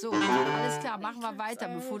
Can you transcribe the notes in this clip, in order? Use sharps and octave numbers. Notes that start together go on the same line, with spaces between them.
G#2
G3
B2
C3
D3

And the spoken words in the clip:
So, Genau, alles klar, machen wir ich weiter, hab's bevor auch.